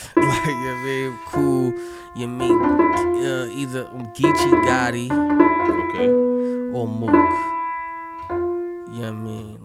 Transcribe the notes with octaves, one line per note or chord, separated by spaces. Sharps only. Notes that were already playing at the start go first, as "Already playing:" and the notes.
E4
F4
F4
E4
C4
D4
E4
F4
E4
F4
E4
C4
D4
D4
E4
F4
E4
B3
D4
E4
F4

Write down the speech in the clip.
like you know, what I mean, cool. You mean uh, either Geechee Gotti okay. or Mook. You know what I mean?